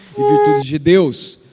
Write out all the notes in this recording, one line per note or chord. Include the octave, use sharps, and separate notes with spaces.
G#4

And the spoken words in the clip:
e virtudes de Deus,